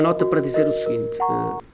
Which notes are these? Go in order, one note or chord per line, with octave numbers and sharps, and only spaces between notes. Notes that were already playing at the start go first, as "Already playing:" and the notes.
Already playing: F#4 A#4 D#5
F#4
A#4 D#5
A#4
F#5 A#5 C#6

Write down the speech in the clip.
nota para dizer o seguinte: eh,